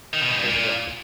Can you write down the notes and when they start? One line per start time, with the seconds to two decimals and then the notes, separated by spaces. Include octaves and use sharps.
0.14 D#3
0.22 B2
0.31 G#2
0.39 G2
0.48 A#2